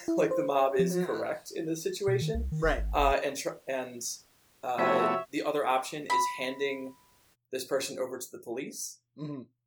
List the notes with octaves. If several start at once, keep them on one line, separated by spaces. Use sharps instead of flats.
E4
C5
C#5
F3
B2
D#3
C2
D#3
E1
G#1
F#1
C3 F3 A3 B3 E4 F#4 C#5 E5
B5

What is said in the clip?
like the mob is correct in this situation, Right. uh, and tr- and uh, the other option is handing this person over to the police, hmm